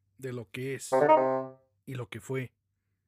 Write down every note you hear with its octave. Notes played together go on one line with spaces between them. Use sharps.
C3
D3
D#4
C3